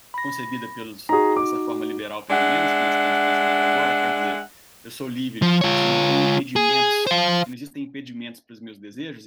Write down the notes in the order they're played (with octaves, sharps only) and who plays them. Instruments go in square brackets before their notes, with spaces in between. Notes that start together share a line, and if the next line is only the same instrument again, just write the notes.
[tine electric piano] B5 A#6
[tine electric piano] D#4 F#4 [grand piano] G#4 A#5
[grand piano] D6
[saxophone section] G#3 D4 E5 F#5
[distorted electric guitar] F3
F4 C#5
G#4
C5 F5